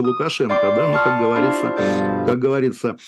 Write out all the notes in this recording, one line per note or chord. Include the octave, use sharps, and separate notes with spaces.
D#6
F4 D5 G5 C6 D6
G5 A5 C6 C#6 D#6 F6
D4 E4 F4 G4 C5
G2 B2 F3 A4 D5 G6